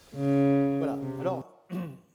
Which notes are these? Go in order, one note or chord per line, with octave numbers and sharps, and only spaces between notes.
C#3
C3